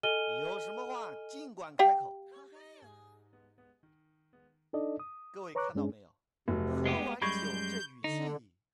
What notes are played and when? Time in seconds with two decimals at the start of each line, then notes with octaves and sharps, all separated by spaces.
0.03 A4 D#5 G#5 F6 D#7 G7
1.79 G4 F5 G5
4.73 D4 D#4 A4 D5 D#5
5.00 D#6
5.55 B4 C#5 A#5 C#6 D6 F#6
5.75 G2 G#3 C#4 D4 G#4
6.48 F1 C3 F#3
6.86 G#3 B3 G4
7.21 F#2 G3 G#3 B5 C#6 G6 G#6
8.04 D3 D#4